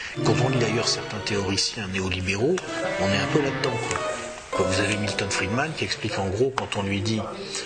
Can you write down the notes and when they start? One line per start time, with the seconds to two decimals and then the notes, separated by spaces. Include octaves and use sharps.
0.11 B2 D3 D#4 F4 D5 A6
0.52 F#4 G#4 E5 C#6
0.89 A#4 F#6
2.67 E4
2.84 G3
3.00 D5
3.13 C#3
3.28 D#3
3.46 C3
3.62 A4
3.83 F#4
3.97 D#5
4.53 F#3 B3 C#4 C5 E5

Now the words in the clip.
Quand on lit d'ailleurs certains théoriciens néolibéraux, on est un peu là-dedans, quoi. Vous avez Milton Friedman qui explique en gros, quand on lui dit